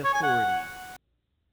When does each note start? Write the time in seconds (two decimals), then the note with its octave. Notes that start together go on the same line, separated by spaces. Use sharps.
0.04 C#5
0.14 G#5
0.23 F#5